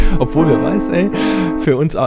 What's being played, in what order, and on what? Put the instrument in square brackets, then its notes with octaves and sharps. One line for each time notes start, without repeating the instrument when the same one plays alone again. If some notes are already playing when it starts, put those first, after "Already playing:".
Already playing: [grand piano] A3 C4 D#4
A3 C4 D#4
A3 C4 D#4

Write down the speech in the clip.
obwohl wer weiß, ey, für uns.